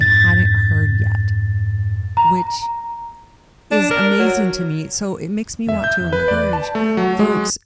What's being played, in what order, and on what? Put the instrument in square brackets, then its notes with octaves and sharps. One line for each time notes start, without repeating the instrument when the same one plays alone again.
[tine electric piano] F2 G#2 [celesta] A6
[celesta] A#5
[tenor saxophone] D4
A#4
F#3
[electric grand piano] E5
G6
B4
D5
A5
A3
F#3
G#3